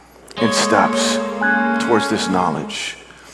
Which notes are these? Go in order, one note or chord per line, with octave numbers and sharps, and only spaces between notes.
G#3 A#3 A4 C#5
C#4 G#5 F#6 G#6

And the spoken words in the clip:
in steps towards this knowledge.